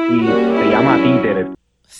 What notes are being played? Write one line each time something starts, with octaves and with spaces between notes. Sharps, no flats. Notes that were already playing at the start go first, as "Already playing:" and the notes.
Already playing: E4
G3 A#3 C#4 F#4
E4
F#3 C#4